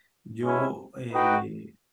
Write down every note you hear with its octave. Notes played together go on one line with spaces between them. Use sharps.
G#3 C#4 E4
D#4 F#4 B4 D#5 G5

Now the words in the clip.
Yo, eh,